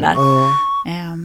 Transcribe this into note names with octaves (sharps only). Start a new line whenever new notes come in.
C#6